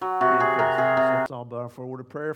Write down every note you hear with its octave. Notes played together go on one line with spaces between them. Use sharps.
F#3
C3 F#4
C3 G#4
C3 A#4
C3 G#4
C3